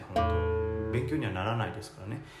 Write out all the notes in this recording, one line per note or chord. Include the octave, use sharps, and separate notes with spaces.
E2 A2 D6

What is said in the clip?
本当勉強にはならないですからね、